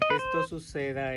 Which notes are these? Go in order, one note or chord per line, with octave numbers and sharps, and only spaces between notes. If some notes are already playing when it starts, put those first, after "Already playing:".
D#5
B4
C5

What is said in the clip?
que esto suceda